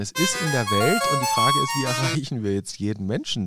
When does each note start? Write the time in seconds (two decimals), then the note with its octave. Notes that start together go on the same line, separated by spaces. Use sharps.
0.16 C5
0.33 B3
0.46 G#5
0.67 C#6
0.80 F5
1.01 C#5
1.23 A5
1.36 C#6
1.69 A#5
1.86 D#4
2.02 E3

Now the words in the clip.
Es ist in der Welt und die Frage ist, wie erreichen wir jetzt jeden Menschen